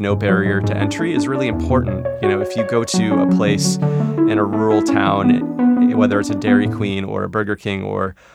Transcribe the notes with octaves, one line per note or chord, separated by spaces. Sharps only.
G#2
F#3
G#2
G#2
D4
A3
D4
D4
E2
B2
C#5
C#5
F#4
C#5
C#5
C#5
F#3
C#4
F#3
D3
F#3
D3
A3
E4
A3
A3
E4
C#4
E3
B3
D4
B3
B3
B3
D4
D4
B3
A2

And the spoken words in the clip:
no barrier to entry, is really important. You know, if you go to a place in a rural town, eh, whether it's a Dairy Queen or a Burger King or